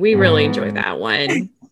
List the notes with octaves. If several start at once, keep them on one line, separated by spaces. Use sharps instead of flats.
G#2 B3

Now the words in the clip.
We really enjoy that one.